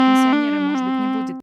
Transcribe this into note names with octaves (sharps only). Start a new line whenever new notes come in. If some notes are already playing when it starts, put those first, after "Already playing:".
Already playing: C4
D4
C4